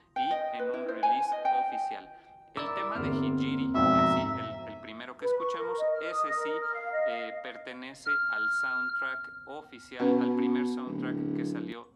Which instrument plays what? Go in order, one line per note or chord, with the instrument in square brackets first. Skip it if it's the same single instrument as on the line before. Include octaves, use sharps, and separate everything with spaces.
[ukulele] G5
D#5
B4
E4
C5
G#5
D#5
G5
[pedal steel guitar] E4 A#4 D6 [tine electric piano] D5 E6
[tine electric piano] G1 E2 F6 [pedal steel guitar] A#3 C4
[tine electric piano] F2 G#2 B2 [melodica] E5
[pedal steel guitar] A#5
[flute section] B4
C#6
A#4
D#5
F6
D#6
D#5
A#4
F6
F5
D#5
F5
[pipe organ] F6
[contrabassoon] B2 [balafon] C#4 B4 F#5
[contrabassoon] D1